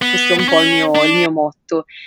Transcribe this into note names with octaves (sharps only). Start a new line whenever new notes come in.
B3
B3
C#4
D4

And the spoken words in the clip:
Questo è un po' il mio, il mio motto.